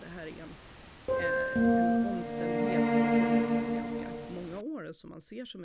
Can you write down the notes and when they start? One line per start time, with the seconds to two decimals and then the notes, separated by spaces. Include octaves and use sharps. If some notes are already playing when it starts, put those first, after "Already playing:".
1.08 C5
1.56 A#3
2.15 D3 A#3